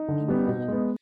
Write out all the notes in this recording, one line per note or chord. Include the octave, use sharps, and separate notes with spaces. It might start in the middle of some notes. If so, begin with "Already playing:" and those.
Already playing: D#4
D3
G3 B3
B2
G#3 B3